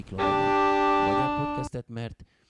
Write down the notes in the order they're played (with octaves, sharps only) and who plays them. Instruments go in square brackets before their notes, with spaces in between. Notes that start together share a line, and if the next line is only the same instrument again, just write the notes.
[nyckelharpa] D4 [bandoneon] G4